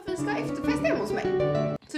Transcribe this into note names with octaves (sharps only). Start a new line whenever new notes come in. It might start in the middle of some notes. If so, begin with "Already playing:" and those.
E4
C#3 D4
B3
C#3 C#4
D2 D4
G3
G3
C#3 G4
G3 F#4
D3 D5
A3 E5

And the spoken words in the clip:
vi ska ha efterfest hemma hos mig. Så